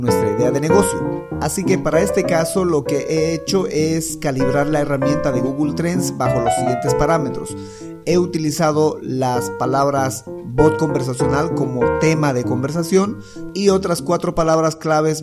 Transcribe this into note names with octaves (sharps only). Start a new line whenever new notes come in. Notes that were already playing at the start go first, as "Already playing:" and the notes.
F#2 A4 B4
D3 F3
F#2 A#4 C5
D3 F3
D#2
C#3 E3
D#2 B4 C#5
C5 D5
C#3 E3 C#5 D#5
D5 E5
D#2
D3 F3 B4 C#5
D#2 B4 C#5
D3 F3
F#2
D#3
F#2 B4 C#5
D#3
E2 C5 D5
C#3 F3
E2
C#3 F3
C#2 D5 E5
E5 F#5
C3 F3
D#5 F5
C#2 A4 B4
C3 F3
G2
E3
G2 A#4
E3
G2
D#3
G2 A#4
D#3
G#2
F3
G#2 A#4
F3
D#2 A4 B4
D3 F3
D#2 A#4 C5
D3 F3
G#2
E3
G#2
E3
D#2
C#3 F3